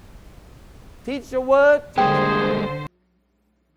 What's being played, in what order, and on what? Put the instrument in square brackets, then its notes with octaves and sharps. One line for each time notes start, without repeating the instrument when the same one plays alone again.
[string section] D3 C5 [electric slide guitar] G3 G#3 A#3 [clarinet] G#4 [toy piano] G5